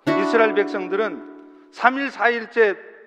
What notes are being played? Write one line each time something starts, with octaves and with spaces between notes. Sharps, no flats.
D4 E4 F#4